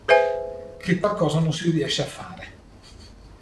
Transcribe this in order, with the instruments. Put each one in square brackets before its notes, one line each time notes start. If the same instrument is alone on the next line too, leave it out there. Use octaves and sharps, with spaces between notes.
[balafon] G#4 B4 C5 E5 G#5